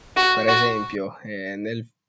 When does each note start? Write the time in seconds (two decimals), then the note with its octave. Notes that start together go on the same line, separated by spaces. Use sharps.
0.17 F#4
0.48 F#4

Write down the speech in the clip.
Per esempio, eh, nel,